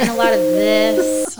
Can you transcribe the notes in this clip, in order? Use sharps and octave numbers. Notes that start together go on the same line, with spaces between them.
C5
D#4
D#5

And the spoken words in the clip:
and a lot of this.